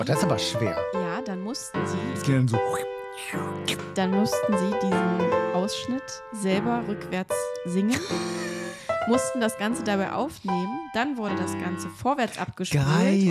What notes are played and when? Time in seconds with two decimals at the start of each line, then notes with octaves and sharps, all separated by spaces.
0.15 F2 E3 A4 C5
0.54 D5
0.66 E5
0.77 B4 D5
0.94 A4 C5
1.74 G2 D3 F3
2.54 G4 B4
3.33 G2 D3 F3
4.03 A4
4.12 G4 B4
4.32 B4 D5
4.43 D5
4.52 A4 C5
4.72 G4 B4
4.92 A2 F3 F4 A4
5.20 B4
5.32 A4 C5
6.51 E2 D3 F3
7.30 B4 D5
8.09 A2 F3
8.89 E5
9.02 F5
9.13 C5 E5
9.69 G2 E3
10.48 G5 B5
11.28 G2 E3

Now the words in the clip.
Oh, das ist aber schwer. ja, dann mussten sie Es geht dann so. dann mussten sie diesen Ausschnitt selber rückwärts singen, mussten das Ganze dabei aufnehmen, dann wurde das Ganze vorwärts abgespielt Geil.